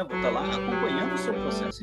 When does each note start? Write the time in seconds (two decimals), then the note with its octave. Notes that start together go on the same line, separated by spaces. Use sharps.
0.10 F#3 A4
0.21 C#5
0.25 B4
0.42 G3 C#5
0.57 B4
0.71 F#3 G4
0.87 E4
1.02 D4
1.18 C#4
1.32 G3 B3
1.48 A3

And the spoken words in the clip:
Eu vou estar tá lá acompanhando o seu processo.